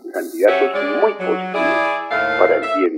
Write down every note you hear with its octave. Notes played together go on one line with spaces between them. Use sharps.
F#3 C#4 F#4 G4 C#5 E5
G#3 D5
F#3
E4 G#4 D5
D#2 A2 A3 F5
E5